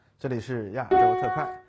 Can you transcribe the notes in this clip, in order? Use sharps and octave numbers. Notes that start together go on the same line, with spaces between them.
F#4